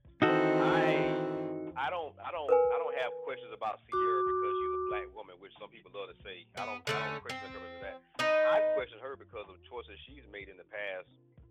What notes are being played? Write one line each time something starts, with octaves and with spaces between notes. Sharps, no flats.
D#3 E3 C4 D#4 F#4 A4
A#4 B4 G#5
F#4 D6
B3
D3 A3 C#4
C4
D#4 B4 D#5